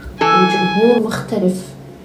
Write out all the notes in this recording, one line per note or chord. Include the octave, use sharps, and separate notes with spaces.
E3 A4 G#5